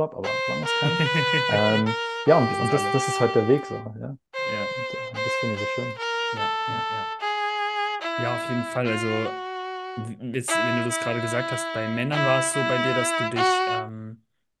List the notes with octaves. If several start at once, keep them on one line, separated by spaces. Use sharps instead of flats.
C5
A#4
B4
A#4
G4
C5
C5
C5
A#4
A4
G#4
E4
F4
F#4
E4
E4
E4
E4
F#4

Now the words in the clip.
habe, aber sagen wir es keinem. ähm, ja, und, Wissen's und das, das ist halt der Weg so, ja. Ja, Und äh, das finde ich so schön. ja, ja, ja. Ja, auf jeden Fall. Also, jetzt, wenn du das gerade gesagt hast, bei Männern war es so bei dir, dass du dich ähm,